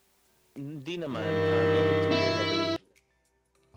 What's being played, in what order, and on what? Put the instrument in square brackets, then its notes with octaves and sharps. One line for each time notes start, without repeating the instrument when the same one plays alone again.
[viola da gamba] G2 D#3 E3
[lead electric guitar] E4